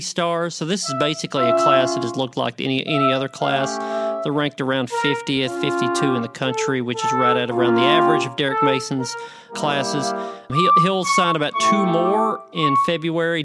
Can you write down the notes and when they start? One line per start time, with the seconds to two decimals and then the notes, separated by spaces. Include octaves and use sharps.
0.84 E5
1.35 C#4 F4 E5
2.88 E5
3.39 A3 C#4 G4 F5
3.90 E5
4.92 A#4
5.43 C#4 F4
5.94 G4
6.45 A4
6.95 A4
7.47 A#3 C#4 F4
7.97 G4
8.49 A4
8.99 A#4
9.51 G3 A#3 E4 G4 A#4
10.02 F5
10.53 D6
11.03 C#6
11.54 A3 E4 G4 C#6
12.05 D6
12.57 C#6